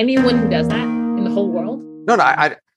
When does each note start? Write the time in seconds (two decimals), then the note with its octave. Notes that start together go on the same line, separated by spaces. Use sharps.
0.17 E2 A#3 C4
0.70 D#3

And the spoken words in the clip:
anyone who does that in the whole world? No, no, I,